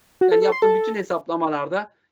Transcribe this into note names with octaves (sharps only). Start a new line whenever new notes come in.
F#4
A4
A4
C6
A4